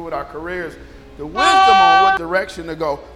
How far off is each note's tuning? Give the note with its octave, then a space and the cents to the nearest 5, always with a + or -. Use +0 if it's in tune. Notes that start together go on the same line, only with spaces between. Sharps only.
G4 -35